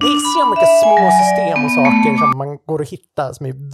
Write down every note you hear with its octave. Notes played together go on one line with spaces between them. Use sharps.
D4
B5
E5
G#5
F#3
D5
B3
A3
D6